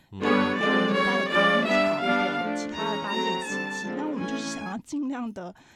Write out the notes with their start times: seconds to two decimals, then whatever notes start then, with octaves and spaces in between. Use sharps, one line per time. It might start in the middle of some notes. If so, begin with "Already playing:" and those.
0.23 D3 G3 B3 D4 C#5
0.59 D3 F3 G#3 C4 D5
0.95 G3 C4 C#5
1.31 F3 G#3 C#4 D5
1.66 G3 B3 D4 E5
2.02 G3 B3 D4 F5
2.39 F3 A3 D4
2.75 E3 G#3 C#4 A#5
3.10 F#3 A3 C4 A#5
3.46 D3 G3 C4 A5
3.83 D3 F3 G#3 C4
4.18 E3 A3 C#4 G#5